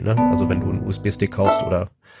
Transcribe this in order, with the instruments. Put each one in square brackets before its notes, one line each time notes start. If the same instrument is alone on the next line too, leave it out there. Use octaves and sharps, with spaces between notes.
[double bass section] G#1 D#3 [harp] B3 [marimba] D5 A5
[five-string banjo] D4 A4 E5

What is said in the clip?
Ne? Also wenn du einen USB-Stick kaufst oder